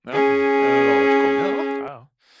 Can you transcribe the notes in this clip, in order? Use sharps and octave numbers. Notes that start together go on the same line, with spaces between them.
C#4 G#4